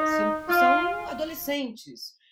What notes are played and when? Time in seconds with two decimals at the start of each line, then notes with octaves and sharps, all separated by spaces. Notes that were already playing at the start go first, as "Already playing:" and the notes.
Already playing: D#4
0.49 F4